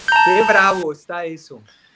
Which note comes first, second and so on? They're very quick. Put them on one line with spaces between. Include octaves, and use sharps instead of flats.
G6 A#5 A5